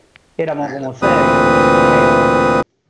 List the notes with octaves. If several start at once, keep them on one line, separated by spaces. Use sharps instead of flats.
D2 A#2 E3 C4 B4 D#6